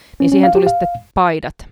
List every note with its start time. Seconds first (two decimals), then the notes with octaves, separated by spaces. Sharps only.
0.20 C#4
0.32 C#4
0.43 F5
0.55 G4
0.67 F5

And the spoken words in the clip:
Niin siihen tuli sitten paidat,